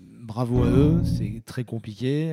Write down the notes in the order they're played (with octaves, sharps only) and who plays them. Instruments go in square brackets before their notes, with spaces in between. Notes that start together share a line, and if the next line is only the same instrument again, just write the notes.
[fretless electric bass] D#1 A#1 E2 C#4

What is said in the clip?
bravo à eux, c'est très compliqué.